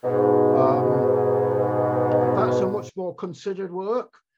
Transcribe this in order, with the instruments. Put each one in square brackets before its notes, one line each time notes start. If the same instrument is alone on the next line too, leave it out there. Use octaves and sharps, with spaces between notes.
[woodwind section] G#2 B2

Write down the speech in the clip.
Um, that's a much more considered work.